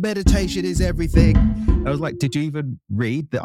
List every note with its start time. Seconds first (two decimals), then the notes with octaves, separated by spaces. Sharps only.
0.26 C#4
0.76 D1
1.14 G#2 G#3
1.35 A3
1.68 F4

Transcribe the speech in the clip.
Meditation is everything. I was like, did you even read that?